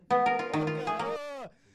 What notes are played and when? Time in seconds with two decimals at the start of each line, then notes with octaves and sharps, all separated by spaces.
0.11 B3
0.26 A#4
0.39 F4
0.53 D#3
0.67 F4
0.87 G#4
0.99 A#3